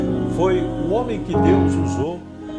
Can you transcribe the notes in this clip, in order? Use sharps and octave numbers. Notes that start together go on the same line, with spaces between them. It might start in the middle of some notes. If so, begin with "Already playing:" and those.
Already playing: A#2 F#3 C4 F#4 C5
F#2 C#3 G#3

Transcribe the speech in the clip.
foi o homem que Deus usou